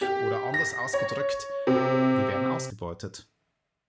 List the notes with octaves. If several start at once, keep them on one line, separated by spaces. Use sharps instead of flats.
G4
A#6
C#5
C3